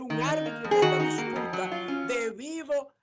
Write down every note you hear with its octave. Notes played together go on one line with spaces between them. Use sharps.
D#3
D#4
A#3
F2
G#4
D#3 F#4
D#4
A#3
F2
F#3
F4
C#4